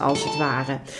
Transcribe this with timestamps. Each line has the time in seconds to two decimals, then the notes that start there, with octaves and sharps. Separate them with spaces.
0.09 A5
0.15 A4
0.21 A#5
0.27 A5